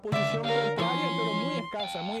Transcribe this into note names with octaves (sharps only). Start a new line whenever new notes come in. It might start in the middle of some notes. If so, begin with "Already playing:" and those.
C#2 D3 D5 E5
G4 A#4 C#5 F5
E3 F3 C#5 G#5 C6
F5 G5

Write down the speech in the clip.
posición contraria, pero muy escasa, muy